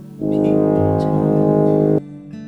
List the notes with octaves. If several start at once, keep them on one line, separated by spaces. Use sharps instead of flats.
G#1 G#2 D#3 G#3